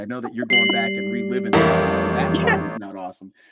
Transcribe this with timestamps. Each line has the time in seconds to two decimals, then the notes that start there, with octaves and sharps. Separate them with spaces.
0.50 G3 C7 F#7
1.53 A1 F2 A#3 E4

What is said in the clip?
I know that you're going back and reliving something, so that part is not awesome.